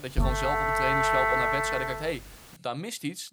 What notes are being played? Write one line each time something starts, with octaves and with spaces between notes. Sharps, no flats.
G1 A3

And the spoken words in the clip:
Dat je gewoon zelf op het trainingsveld of naar wedstrijden kijkt. hey, daar mist iets.